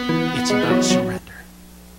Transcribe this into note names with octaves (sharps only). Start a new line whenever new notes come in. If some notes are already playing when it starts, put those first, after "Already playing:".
Already playing: B3
E3
G#3
E3
F#3
F#3